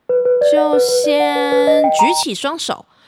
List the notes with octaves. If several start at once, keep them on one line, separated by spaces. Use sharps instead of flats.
B4
B4
D5
F#5
B4
B4
D5
F#5
B4
B4
D#5
G5
A#5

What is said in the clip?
就先举起双手，